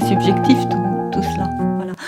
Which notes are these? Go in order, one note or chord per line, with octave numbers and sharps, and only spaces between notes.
A#2 G5
G#5
F3
G5
A#2 G#5
G5
F3 G#5
G5
A#3
G#5
E2 G5
G#5
B2 G5
F#3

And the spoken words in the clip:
subjectif tout, tout cela. Voilà.